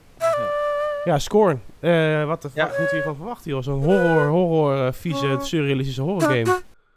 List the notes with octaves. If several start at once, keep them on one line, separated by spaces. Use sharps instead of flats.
E5
D5
C#5
A#4
B4
C#4
E4
D4
F#4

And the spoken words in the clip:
Ja. Ja, Scorn. Eh, wat de Ja. moeten we hiervan verwachten, joh? Zo'n horror, horror, eh, vieze, surrealistische horrorgame.